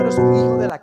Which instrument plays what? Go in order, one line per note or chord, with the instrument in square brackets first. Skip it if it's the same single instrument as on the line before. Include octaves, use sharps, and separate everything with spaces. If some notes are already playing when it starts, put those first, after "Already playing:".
Already playing: [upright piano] F#3 B3 [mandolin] C5
[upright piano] B2